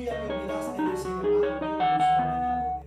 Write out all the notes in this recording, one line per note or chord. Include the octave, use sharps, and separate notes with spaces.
C#3 D#5
D#4 C#5
D#4 C#5
B3
D#4
C#3 F#4
F#3 F#4
D#4 G#4
D#4 C#5
D#4 D#5
D#3 F#5
D#3 F#5
B3